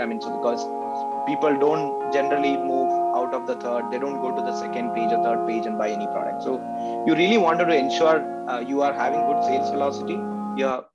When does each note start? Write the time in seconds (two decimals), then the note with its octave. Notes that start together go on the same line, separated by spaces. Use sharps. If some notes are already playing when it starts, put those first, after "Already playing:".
Already playing: C#3 F4
0.22 A#3
0.51 C#3
0.81 C#3
1.11 C#3
1.41 C#3
1.70 C#3
2.00 F4
2.30 F3
2.60 F3
2.89 D#4
3.19 D#4
3.48 G#3
3.79 D#4
4.08 F3
4.37 G#3
4.68 F3
4.97 F3
5.27 G#3
5.56 F3
5.86 C#4
6.16 A#2
6.45 A#2
6.75 A#2
7.05 A#2
7.35 F3
7.64 C#4
7.94 C#4
8.24 C#4
8.53 C#4
8.84 A#2
9.13 F3
9.42 G#2
9.72 G#2
10.02 G#3
10.31 G#3